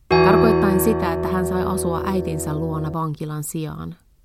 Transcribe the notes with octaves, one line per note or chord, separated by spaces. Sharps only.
E2 F#4 G#5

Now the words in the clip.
tarkoittaen sitä, että hän sai asua äitinsä luona vankilan sijaan.